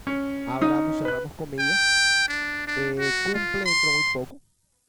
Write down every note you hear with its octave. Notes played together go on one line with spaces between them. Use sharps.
C#4
D#4
B4 F#6
G5
D4
D4
F#4
F4
C6